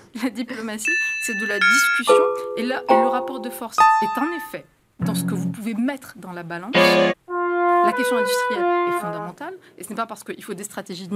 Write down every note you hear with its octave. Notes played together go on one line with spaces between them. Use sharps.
A6 E7
F6 G#6 C#7 D7
F4 G#4 B4 A5 D6
F4 G4 C5 G5 A#5
A5 D#6
F1 F3 F#3 C#4
F3 G#3 B3 C#5 D5
F4
B4
B4
F4
G#3